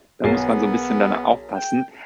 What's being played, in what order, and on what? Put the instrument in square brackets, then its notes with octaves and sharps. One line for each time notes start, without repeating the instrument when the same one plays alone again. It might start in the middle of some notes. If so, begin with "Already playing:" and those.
[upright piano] B1 A6 C7 [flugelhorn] B3 [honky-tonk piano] G#4 A#4
[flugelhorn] G5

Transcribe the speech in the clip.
Da muss man so ein bisschen dann aufpassen.